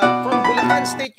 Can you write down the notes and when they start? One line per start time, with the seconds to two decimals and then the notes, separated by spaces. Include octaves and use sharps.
0.02 B2 D5 F#5
0.32 B3 D6
0.44 B5
0.57 B2 A5
0.69 F#5 B5